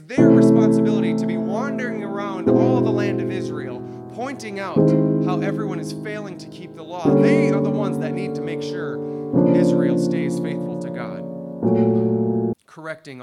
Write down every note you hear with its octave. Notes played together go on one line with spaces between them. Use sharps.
C3 E3 A3 C#4 E4
B2 G#3 C4 E4
D#3 G#3 C4 E4
D3 G3 A#3 C#4
C#3 F3 A#3 D4
A#2 F#3 A3